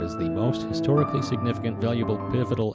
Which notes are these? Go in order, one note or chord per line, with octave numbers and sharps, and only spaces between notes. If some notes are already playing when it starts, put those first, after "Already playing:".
Already playing: A2 E6
E3
A2
E3
G2 D6
G2
G2
G3
G2 C6
C6
G2